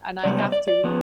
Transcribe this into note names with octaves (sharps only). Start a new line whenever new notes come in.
C3 G3 B3 D5
D#5
D5
D5
F3 B3